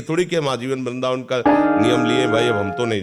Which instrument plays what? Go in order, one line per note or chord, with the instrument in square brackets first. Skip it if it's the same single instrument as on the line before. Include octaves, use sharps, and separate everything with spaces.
[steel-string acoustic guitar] D#3 D#4 [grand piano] D4 [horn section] G#4 F5 [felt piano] G#5